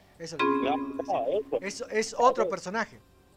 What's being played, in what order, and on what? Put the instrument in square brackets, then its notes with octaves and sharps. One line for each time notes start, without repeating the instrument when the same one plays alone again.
[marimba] C4 C#4 F4 G#4 B5 C6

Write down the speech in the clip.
Eso es lo que No, quiero decir. no, eso. Es, es otro personaje.